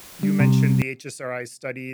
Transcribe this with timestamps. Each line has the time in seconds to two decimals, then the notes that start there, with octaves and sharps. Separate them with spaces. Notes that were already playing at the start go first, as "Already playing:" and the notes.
0.23 G3
0.40 C3